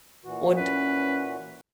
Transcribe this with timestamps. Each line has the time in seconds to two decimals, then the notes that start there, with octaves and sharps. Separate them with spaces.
0.25 A#2 E3 F#4
0.58 C#4 B4